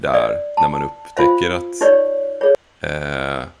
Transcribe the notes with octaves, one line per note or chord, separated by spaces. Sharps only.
D5
A5
F4 C5 F5
D#4 G4 C#5 D5
G#4 C#5